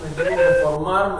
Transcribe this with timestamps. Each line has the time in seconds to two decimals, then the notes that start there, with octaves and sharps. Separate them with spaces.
0.18 B4
0.24 C#5
0.30 E5
0.37 C5